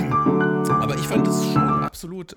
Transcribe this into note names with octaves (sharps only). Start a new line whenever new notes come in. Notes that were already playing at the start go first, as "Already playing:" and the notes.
Already playing: D2
D6
D3 F#3 A3
F#6
D2 D6
D3 F#3 A3
D2 E6
D6